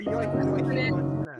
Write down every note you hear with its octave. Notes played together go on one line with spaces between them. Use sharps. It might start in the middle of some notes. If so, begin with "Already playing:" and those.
F#1 D#5
F#2 D#3 F#3
F#1
F#2 D#3 F#3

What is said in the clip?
You're like you're like Hannah Montana.